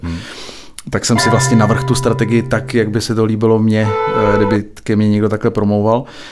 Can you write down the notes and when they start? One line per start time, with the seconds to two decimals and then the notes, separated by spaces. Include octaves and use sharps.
1.15 C3 F5 B5 A6
3.83 A4 B4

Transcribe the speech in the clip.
Hmm tak jsem si vlastně navrhl tu strategii tak, jak by se to líbilo mně, kdyby ke mně někdo takhle promlouval.